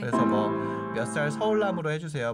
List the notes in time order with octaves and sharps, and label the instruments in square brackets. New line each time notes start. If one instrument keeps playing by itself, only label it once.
[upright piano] A2 E3 G3 C4